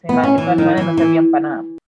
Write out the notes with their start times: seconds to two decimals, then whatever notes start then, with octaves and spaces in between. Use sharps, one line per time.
0.09 B3
0.23 C#4
0.38 E3
0.58 D#3
0.77 E3
0.97 E3